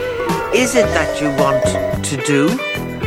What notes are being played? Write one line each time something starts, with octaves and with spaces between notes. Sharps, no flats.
G4
E4
B4
C#5
B4
D#5
E5
C#5
E5
D#5
D#5
D#5
E5